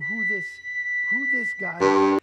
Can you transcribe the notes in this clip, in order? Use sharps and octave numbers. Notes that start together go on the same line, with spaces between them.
B6
G2